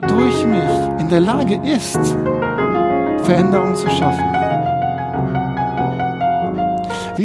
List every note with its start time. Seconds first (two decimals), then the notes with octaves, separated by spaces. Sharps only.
0.02 F1 F2 C#3 F#4
0.18 G#4
0.34 D#4
0.50 F4
0.66 C#2 C#3 G#3 F4
1.30 F#1 F#2 F3 G#3
1.94 F1 D#2 D#3 G#3 F#4
2.11 D#4
2.26 C5
2.42 A#4
2.58 G#1 F#2 F3 G#3 G#4
2.74 F4
2.90 C#4
3.06 D#4
3.23 F#1 F#2 D#3 F#3 F4
3.37 F#4
3.54 G#4
3.86 F2 C#3 F3 G#3 G#5
4.02 F#5
4.19 G#5
4.34 F#5
4.42 D#5
4.50 F1 F2 C3 D#3 F5
4.66 F5
4.82 F#5
4.98 G#5
5.13 C#2 C3 F#3 F#5
5.35 F#5
5.57 G#5
5.77 F1 F2 C3 F#5
5.99 F#5
6.21 F5
6.42 G#1 G#2 F#3
6.58 F5
6.90 A#4